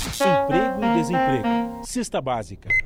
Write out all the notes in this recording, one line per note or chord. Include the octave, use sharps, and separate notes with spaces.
C#4
C4
A#3
C4
A#3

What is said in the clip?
emprego e desemprego, cesta básica,